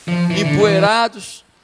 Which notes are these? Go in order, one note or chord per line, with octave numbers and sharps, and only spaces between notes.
F3
E3
D3
E3